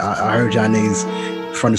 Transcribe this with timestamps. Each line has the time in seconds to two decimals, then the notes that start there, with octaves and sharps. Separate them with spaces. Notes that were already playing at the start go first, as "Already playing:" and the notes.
0.18 F#3 A3
1.03 E4 A#4